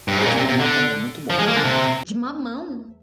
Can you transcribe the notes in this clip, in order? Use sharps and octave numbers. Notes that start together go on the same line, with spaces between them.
G2
G#2
A#2
C3
C3
D3
F3
G#3
A#3
D3
C3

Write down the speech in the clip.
O de mamão também é muito bom. De mamão?